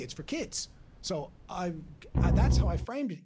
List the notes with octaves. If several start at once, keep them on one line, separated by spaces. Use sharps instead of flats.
D1 B1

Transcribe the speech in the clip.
It's for kids. So I, I that's how I framed it.